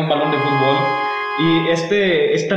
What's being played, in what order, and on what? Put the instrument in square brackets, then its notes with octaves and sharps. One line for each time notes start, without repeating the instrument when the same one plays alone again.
[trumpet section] F#4 G#4 G#5 C6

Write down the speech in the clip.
un balón de fútbol. Y este, esta